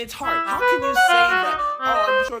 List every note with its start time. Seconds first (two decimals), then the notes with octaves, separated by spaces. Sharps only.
0.24 E4
0.46 G3
0.60 B4
0.83 C#5
0.96 F#5
1.09 F4
1.30 F#4
1.44 D#4
1.58 D5
1.81 C4
1.94 D#5
2.07 C5